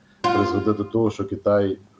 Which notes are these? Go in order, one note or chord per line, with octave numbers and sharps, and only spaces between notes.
F4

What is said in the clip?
призведе до того, що Китай